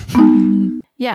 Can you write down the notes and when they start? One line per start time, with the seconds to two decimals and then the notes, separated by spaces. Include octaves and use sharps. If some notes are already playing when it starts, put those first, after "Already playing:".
0.15 B3 D#4